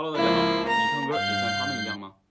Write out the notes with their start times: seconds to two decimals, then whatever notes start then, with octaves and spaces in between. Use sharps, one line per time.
0.16 C#2 F3 A#3 E4
0.68 A#3 A#5
1.13 G2 F5 G6 C7